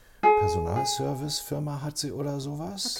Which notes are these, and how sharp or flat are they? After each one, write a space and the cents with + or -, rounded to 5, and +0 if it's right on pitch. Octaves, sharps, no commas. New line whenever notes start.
G#4 +30
G#4 -10